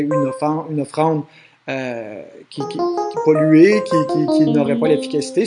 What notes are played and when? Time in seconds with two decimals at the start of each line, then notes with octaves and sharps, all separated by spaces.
0.11 C5
2.60 G#4
2.79 F4
2.97 G#4
3.17 A#4
3.35 D#5
3.72 C5
3.91 C5
4.09 F4
4.28 D#4
4.47 A#3
4.66 A#3
4.84 C4